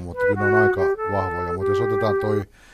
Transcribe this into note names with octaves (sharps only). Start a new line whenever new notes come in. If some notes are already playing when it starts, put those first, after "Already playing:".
B4
F#4
G4
A4
G4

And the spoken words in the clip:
mutta kyllä ne on aika vahvoja. Mutta jos otetaan toi